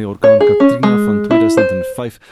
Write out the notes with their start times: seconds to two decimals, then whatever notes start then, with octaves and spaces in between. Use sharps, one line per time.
0.24 C#5
0.40 G#4
0.60 C#4
0.83 G#3
1.31 E4
1.57 C5